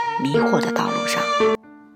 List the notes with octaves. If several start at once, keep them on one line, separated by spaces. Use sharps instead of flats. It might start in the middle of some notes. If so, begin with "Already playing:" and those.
Already playing: A#4
A#3
D5
A3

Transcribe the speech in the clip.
迷惑的道路上，